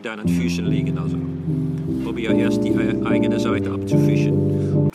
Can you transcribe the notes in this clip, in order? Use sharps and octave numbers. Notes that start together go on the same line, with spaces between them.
F2
C3 D#3
F2
C3 D#3
C2
A#2 G#3 D4
C2
A#2 G#3 D4
G2
D3 F3 G#3 D4
G2
D3 F3 G#3 D4